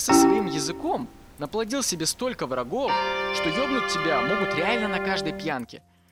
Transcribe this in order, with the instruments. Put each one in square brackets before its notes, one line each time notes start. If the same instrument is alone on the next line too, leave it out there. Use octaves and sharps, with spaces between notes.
[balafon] C#4 E4 G4 G5
[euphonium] G3 [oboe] F4 [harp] C5 A#5 [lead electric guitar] D5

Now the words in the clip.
со своим языком наплодил себе столько врагов, что ёбнуть тебя могут реально на каждой пьянке.